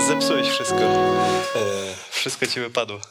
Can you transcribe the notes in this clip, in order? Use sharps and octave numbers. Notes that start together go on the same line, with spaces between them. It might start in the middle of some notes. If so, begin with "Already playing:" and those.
Already playing: D#3 A#3 C#4 B4
C#5
G#2 E3 B3 F#4